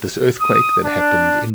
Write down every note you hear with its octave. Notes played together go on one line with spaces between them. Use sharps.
D#6
D4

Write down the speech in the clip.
this earthquake that happened in